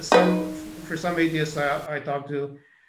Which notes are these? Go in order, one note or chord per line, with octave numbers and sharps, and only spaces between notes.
D#4 B4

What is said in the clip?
Some for some atheists I, I talk to,